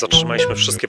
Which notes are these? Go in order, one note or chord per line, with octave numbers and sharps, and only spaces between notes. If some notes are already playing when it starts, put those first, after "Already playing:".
A2 E3
B4
G#2